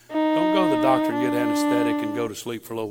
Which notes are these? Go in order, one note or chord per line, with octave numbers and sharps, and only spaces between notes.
D#4
D4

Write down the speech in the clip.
Don't go to the doctor and get anesthetic and go to sleep for a little